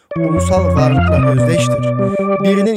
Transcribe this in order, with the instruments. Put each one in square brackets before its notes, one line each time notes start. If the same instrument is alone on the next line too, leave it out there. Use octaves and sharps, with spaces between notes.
[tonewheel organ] D5
E3 C#5
F2
F2
C3 D#5
F5
F2
D#5
C3
D5
B2 D5
B2
B2
G3
G3
G3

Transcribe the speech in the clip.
Ulusal varlıkla özdeştir. Birinin